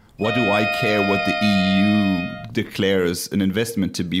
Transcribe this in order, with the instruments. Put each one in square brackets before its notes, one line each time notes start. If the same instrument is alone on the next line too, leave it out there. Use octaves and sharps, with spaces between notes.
[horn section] D#5 F5 [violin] D#7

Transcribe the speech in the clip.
what do I care what the EU declares an investment to be?